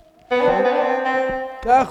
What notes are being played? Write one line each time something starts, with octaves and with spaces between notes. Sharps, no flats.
B3
D4
C4
B3
D4
C4
C4